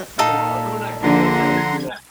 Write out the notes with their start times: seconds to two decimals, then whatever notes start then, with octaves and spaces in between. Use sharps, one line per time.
0.19 A#2 D#4 A4 F5
1.03 A#1 D3 F3 F#5 A#5 C6